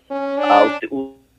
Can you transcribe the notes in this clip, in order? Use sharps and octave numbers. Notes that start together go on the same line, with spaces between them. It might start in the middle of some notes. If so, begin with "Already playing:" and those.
C#4
D4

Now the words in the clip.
o,